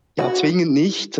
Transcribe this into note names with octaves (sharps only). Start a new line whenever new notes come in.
F#4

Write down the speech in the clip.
Ja, zwingend nicht.